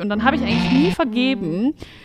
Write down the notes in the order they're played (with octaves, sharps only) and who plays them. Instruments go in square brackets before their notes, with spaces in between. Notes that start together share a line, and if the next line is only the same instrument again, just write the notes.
[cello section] D#2 E3
[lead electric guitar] F3 F#3